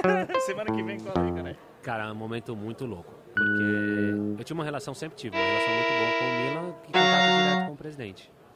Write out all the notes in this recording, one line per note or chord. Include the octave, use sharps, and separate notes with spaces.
F#3
C5
A2
F2
G#2 F#6
E4 A#4
F#3 F#4 F5 A#5